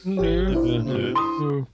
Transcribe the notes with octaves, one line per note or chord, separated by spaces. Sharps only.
G#1 G4 C#5
D4 E4 C5
C6 D#6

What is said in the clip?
Nö. Nö. Nö.